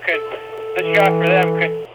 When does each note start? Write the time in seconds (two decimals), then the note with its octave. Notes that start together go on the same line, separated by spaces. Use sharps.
0.13 A4
0.79 E3